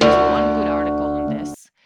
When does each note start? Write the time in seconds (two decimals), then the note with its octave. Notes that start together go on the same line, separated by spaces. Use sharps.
0.01 D2